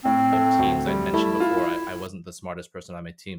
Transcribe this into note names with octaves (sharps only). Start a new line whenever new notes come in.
A2 C4
A3
D2
G3
A3 E4
F4